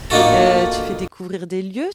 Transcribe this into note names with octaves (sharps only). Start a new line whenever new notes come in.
A#3 D4 D#4 F4 F#4 A4